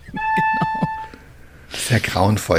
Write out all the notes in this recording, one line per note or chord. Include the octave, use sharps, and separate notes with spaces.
A5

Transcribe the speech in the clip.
genau. Sehr grauenvoll.